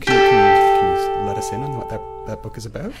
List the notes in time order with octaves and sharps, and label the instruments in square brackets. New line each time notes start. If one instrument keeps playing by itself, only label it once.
[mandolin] G4 A4